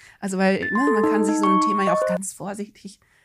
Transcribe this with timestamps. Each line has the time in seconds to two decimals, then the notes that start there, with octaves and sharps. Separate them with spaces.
0.63 A6
0.75 C6
0.87 A4
1.04 D#4
1.29 D#4
1.43 C#6
1.62 C#6
1.87 D#5
2.02 C5